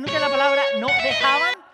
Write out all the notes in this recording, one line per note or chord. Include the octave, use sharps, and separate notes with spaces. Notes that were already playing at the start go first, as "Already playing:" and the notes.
C#5
F#5
E5
D#5
B4